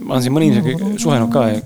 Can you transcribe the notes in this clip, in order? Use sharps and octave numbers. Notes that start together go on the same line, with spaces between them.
C#4
B3
G#3
D#3
E3
G3
G#3
A#3